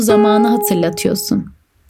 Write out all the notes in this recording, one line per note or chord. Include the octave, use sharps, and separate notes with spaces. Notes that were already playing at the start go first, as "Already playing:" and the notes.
G#4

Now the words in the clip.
zamanı hatırlatıyorsun.